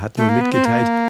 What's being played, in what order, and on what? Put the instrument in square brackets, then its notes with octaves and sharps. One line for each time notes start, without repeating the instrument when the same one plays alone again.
[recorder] A3
A#3
B3
C4
A#3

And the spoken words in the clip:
hat nun mitgeteilt,